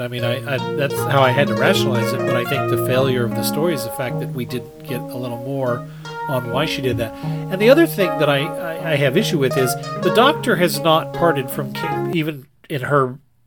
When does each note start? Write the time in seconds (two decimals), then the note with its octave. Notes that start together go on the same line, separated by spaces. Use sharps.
0.18 A#2 C#5
0.58 F3 A#4
0.90 A#4
0.97 A#2 G#4
1.17 G#4
1.23 A#4
1.36 G#3
1.47 C#5
1.57 A#4
1.66 G#4
1.75 A#2 F4
1.95 A#4
2.02 C#5
2.14 F3
2.19 D#5
2.27 C#5
2.45 F5
2.54 A#2 D#5
2.93 G#3
3.31 C#4
3.70 C#4
4.10 D#3
4.49 D#3
4.88 C#4
5.27 C#4
5.66 D#3 D#5
6.05 D#3 A#4
6.44 C#4
6.84 C#4
7.23 D#3
7.61 D#3
8.00 C#4 D#5
8.40 C#4
8.79 D#3
9.19 D#3
9.51 D#5
9.57 C#3 F5
9.83 D#5
9.96 G#3
10.03 C#5
10.09 A#4
10.36 C#3
10.74 C#4
11.14 C#3 G#4
11.52 G#3
11.75 A#4
11.83 G#4
11.91 C#3 F4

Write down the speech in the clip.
I mean, I, I that's how I had to rationalize it. But I think the failure of the story is the fact that we didn't get a little more on why she did that. And the other thing that I, I, I have issue with is the Doctor has not parted from King, even in her